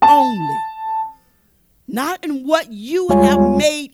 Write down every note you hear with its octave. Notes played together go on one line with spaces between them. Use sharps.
A5
D#2 G3 G#3 F4 C#5 G#5